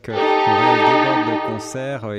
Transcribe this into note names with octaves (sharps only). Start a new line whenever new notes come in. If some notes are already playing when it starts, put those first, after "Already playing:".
D#4 G4 A4